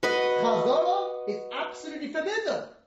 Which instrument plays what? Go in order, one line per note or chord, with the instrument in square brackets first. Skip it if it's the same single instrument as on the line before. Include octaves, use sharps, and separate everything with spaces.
[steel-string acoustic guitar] F#4 B4 D#5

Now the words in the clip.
Chazorah is absolutely forbidden.